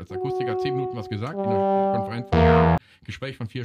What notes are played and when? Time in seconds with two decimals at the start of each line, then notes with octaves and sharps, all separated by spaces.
0.12 F#4
1.34 G3
2.33 E2 A#3